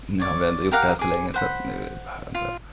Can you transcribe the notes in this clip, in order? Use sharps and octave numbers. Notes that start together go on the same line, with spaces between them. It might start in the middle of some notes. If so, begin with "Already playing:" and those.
C#5 D5
G4 A#4 F5 F#5
G#4 D6
C5 F#5 B5
F4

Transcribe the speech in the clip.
nu har vi ändå gjort det här så länge så att nu behöver jag inte det.